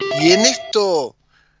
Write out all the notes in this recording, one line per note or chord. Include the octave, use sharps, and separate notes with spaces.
G4
E5
F5
E5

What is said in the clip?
Y en esto